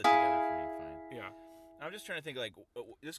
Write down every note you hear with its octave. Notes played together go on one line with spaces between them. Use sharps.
E4 G#4 F5